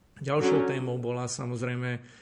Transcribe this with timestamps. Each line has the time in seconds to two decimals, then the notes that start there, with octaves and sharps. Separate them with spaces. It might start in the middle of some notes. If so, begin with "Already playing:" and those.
0.39 D3 F#3 C#4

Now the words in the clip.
Ďalšou témou bola samozrejme